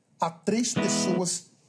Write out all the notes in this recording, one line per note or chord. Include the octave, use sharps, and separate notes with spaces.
E3 G#3 B3 E4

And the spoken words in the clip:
há três pessoas